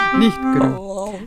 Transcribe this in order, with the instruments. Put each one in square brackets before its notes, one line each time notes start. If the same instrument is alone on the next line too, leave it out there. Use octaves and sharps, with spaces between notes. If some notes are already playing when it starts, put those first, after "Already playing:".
Already playing: [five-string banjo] G4
[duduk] C4
C4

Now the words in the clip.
nicht grün. Oh,